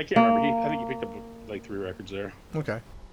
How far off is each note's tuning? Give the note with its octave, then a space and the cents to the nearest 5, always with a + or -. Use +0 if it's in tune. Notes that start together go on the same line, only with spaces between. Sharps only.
A#3 -20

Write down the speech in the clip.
I can't remember. He, I think he picked up like three records there. Okay.